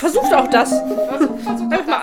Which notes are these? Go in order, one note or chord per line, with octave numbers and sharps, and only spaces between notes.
G#5
G5
F4 F5
C4
C4 D#5
G#4
D#5
C#4
A#3
A#3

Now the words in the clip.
Versucht auch das. Versucht, versucht auch mal das.